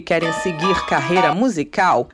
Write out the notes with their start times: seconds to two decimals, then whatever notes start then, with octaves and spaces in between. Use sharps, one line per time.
0.21 D5 D#5 A5
0.61 G#5 B5 D6
0.75 C#6 D#6
0.97 E4
1.16 F#5 A#5 D6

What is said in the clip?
querem seguir carreira musical?